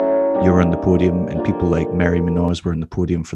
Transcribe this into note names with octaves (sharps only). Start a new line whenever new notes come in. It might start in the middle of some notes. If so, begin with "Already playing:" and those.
Already playing: F#3 A3 C#4 E4
G3 A#3 D#4
D3 F3 A#3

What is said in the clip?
you were on the podium and people like Mary Munoz were on the podium for